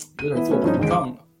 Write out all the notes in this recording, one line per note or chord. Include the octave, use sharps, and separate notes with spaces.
D#7
E3 B3 E4
A3 B3 C#4 F#4
G2 F3 C#4 D#4
A1 D#2 G#3 D7
D6